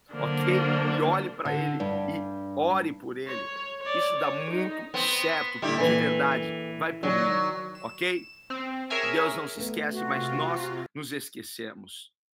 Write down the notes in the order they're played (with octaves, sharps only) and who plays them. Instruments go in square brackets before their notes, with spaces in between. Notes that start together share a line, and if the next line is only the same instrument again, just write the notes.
[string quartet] D3 F#3 A#3 D4 C5
[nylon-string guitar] D3
G2
[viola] C#5
C#5 D5
C#5
D#4
[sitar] B3 C4
[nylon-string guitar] A#2 G3 [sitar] D3 E4 G4
[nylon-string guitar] A#2 A4 B4 [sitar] E3
[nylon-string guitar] D#3 D5 [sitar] F#3
[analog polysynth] E7
C4
G#4 A#4 C#5 E5 G#5
[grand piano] A3 B3
[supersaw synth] C3 F4 [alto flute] F#4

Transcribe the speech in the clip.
ok? E olhe para ele e ore por ele. Isso dá muito certo, de verdade. Vai por mim, ok? Deus não se esquece, mas nós nos esquecemos,